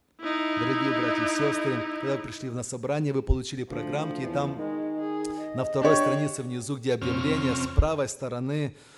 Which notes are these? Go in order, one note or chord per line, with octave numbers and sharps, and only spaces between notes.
D#4 E4
D2 F3
E2
D#3 G#3
G#4
D#5
D4 G4 C#5
F2 C3 C4 C#4 F6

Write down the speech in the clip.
Дорогие братья и сестры, когда вы пришли на собрание, вы получили программки, и там на второй странице внизу, где объявление, с правой стороны,